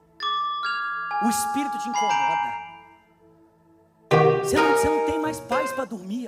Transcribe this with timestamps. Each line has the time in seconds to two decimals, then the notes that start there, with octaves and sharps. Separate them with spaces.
0.20 D6 A6
0.63 F6 G#6 F7
1.11 G#5
1.94 G#5 B5 C7 F#7
2.09 A#5 G6 D7 F7
4.11 D#3 F#4 G4
4.56 D#4 A#4 G#5
5.52 C5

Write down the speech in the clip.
O Espírito te incomoda. Você não, você não tem mais paz para dormir.